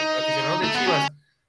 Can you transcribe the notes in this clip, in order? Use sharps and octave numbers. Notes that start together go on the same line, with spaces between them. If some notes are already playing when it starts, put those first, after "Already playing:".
Already playing: D#4
A3
B3
C#4